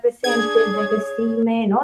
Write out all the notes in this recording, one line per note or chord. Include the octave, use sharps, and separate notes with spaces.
D4 G#4 G#6
C#5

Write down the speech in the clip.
presente, vos decime, ¿no?